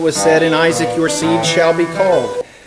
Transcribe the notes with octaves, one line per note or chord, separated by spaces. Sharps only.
G2
B3
A#2
D4
A2
E3
G3
B4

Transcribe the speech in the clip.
was said, In Isaac your seed shall be called.